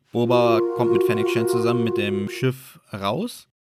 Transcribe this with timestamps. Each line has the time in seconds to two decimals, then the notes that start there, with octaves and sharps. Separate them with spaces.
0.23 F4 F#4 A#4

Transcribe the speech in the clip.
Boba kommt mit Fennec Shan zusammen mit dem Schiff raus.